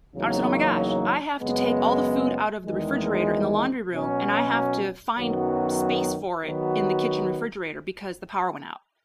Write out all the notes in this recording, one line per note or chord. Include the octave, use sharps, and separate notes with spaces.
E2 C#3 F#3 A#3 D#4
F#2 C#3 G#3 B3
E2 D#3 G#3
B2 F#3 C#4
F#2 D#3 F#3 B3 F#4
D#3 F#3 B3 F#4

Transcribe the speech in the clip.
I said, oh my gosh, I have to take all the food out of the refrigerator in the laundry room and I have to find space for it in the kitchen refrigerator because the power went out.